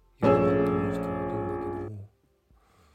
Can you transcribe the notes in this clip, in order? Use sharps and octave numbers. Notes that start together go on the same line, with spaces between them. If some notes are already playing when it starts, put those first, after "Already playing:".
A#1 A3 C#4 G#4 E6